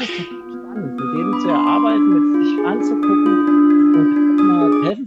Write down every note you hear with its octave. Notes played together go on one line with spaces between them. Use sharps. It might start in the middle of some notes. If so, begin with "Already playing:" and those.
Already playing: D#6
F4
B3
B3
B3
B3 D#6
D6
D4
B5
D4
C6
D4 D6
D4
D4
F4
G#4
D4
D4 D#6
F4
D4
D4
F4
D4
D4 D#6
G#4
D6